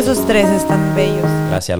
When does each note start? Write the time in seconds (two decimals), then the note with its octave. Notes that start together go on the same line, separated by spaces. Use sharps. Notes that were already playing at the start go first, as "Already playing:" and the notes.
Already playing: G#3
0.16 F#2
0.43 D#4
0.69 D#3
0.96 G#3
1.23 D#3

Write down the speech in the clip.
esos tres, están bellos. Gracias.